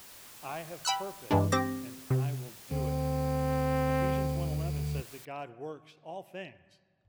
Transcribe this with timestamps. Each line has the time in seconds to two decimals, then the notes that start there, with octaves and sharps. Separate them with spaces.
0.85 G5 B5 E6 F#6
1.31 G2 E3 G#3 D4
1.52 C4 G4 C5 D6 A#6
2.10 C3
2.71 D2 D3 C4